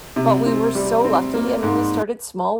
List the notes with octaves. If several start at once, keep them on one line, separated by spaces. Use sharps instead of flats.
C3
C4
G3
C4
A#3
G#2